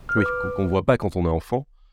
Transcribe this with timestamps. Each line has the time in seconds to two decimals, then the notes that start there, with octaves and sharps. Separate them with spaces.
0.09 F6
0.17 B4
0.26 D6